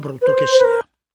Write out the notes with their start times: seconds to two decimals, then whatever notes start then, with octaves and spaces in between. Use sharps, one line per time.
0.22 B4
0.26 C5
0.59 B4
0.64 A#4